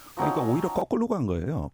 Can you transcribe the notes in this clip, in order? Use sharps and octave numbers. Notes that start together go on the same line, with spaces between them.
F3 F#3 C#4 D#4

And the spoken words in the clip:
그러니까 오히려 거꾸로 간 거예요.